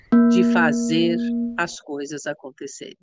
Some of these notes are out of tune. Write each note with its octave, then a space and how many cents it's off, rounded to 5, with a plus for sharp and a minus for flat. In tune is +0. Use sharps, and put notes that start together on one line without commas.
A#3 +20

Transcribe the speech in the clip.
de fazer as coisas acontecerem.